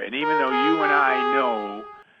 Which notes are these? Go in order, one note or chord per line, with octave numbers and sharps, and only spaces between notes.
A#4
G#4
G4
G#4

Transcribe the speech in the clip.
And even though you and I know